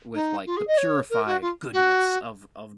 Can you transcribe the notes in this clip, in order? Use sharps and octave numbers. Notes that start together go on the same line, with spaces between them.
D#4
F4
G#4
D#5
C#5
A#4
F#4
F4
F#4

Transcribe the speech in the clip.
with like the purified goodness of of